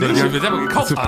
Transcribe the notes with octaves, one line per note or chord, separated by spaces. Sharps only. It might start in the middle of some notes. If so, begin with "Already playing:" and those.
Already playing: E6
C#2 C#3 F#3
D6
D2 C#3 G3 E6
F#6